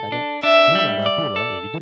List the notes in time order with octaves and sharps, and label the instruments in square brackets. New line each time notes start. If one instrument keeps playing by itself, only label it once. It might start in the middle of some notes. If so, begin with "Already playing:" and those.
Already playing: [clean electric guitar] A4
D4
[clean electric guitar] D4 [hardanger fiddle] E5
[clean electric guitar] G3
D5
A4